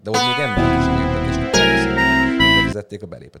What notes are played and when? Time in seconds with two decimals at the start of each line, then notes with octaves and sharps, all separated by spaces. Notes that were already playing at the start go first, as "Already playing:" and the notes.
0.14 B3
0.57 D#1 D#2 B2 C4 E4
1.53 C2 F#3 A3 A#4 G#5
1.97 A#5
2.40 A1 B5